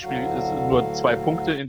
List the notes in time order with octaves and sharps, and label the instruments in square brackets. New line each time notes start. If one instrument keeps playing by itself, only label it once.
[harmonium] D2 A2 D3 F#3 F#4 F5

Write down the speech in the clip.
Spiel ist nur zwei Punkte in